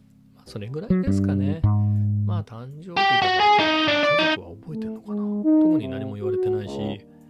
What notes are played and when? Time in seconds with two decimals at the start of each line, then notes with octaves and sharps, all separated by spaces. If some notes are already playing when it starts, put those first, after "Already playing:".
0.90 F#3
1.07 G2
1.64 G#2
2.97 G4
3.22 F#4
3.40 G#4
3.59 D#4
3.88 D4
4.03 D5
4.19 D#4
4.71 A3
5.07 G#3
5.43 D#4
5.80 C3
6.22 F#4
6.64 C#2